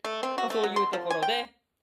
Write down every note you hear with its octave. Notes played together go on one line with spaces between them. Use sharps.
A3
C4
F#4
A3
F#3
C6
F3
G#5
G5